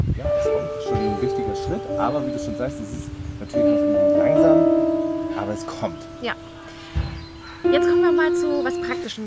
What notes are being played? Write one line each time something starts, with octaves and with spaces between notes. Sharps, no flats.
D5
A4
G4
G4
D4
D4
D4
D#4
E4
F4